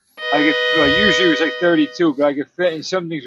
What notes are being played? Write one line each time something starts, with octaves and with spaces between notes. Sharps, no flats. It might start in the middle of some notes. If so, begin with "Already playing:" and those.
B4 D#5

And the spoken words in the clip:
I could like usually it was like 32, but I could fit in some things